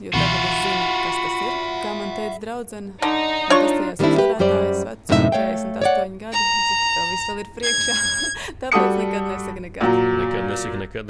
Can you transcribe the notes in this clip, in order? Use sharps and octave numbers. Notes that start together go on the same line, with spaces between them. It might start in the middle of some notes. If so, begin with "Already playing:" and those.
C#2 B2 E3 F4 F#4 E5 F#5 B5
D3 D#4
D4 F4 C#5 C#6
D#3 G3 B3 C4 D4 E4
G4 B4
F#2 G3 G4 C5 D5
F#2 A2 C3 D#4 A#4 E5
A3 C#5 F5 G5
C#5 D5 F#5
A#5
G#6
G3 F#4 A4 D#6 C#7
A#2 F#3